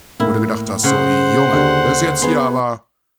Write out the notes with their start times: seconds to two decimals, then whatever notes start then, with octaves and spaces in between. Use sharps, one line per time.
0.20 A2 A#3 E4
0.84 C#3 C5 F#5
1.53 D#2 D3
2.22 B3 G#4 C6